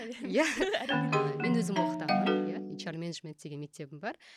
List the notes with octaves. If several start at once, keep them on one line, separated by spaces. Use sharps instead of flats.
D#3 A#3 C#4 C#5
D3 G4 G#4 D#5 G5 C6
F3 A#3
D#4 C#5 E5 A#5
G3 B3 F5 F#5
D4 F#4 A4 B4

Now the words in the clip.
Иә мен өзім оқытамын иә HR менеджмент деген мектебім бар.